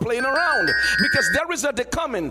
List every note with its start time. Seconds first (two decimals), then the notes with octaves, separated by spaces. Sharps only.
0.20 G6
0.36 F#6 G#6
0.51 G6
0.67 G#6 A#6
0.83 F#6 G#6
0.99 G6 A6
1.15 G#6 A#6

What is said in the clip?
playing around because there is a day coming.